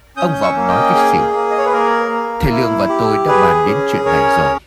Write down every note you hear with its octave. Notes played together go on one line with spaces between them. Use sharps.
C#4 D#6 G6
G6
C#6 E6
A#3
D#5 G5
G#4
A#3
D#5
C#5
B4
A#3 A#4
A#3
E4
G4
G#4 B4
C#4
C#4 A#4 C#5
C#4